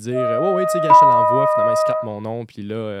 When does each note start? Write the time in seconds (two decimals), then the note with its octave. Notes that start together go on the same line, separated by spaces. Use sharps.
0.14 D#5
0.90 B5